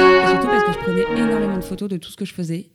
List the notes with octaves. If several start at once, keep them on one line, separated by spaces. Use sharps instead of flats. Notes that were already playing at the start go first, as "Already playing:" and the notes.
Already playing: F#3 C#4 F#4
G#4
A#4
D#3 A#3 C#4